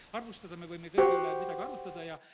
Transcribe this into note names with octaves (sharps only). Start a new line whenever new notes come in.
F#4 G4 C5